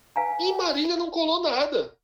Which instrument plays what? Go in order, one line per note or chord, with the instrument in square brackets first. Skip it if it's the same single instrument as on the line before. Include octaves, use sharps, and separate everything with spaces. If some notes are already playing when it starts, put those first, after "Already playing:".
[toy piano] B4 F5 G#5 A#5